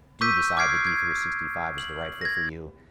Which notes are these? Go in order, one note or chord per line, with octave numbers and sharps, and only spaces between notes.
C#6 D6 E6 G6 B6 D#7
D6 F6 G#6 C7 D7
G#6
F#7
G#6 A#6